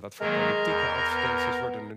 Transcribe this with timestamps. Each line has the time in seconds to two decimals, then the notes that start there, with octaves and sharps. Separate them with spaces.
0.21 D#3 F#3 G#3 A#3 A#4
0.63 E2
1.12 B3